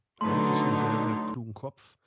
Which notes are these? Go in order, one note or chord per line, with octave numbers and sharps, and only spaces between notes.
D3 F#3 A3 C#4 D#4 B4 C6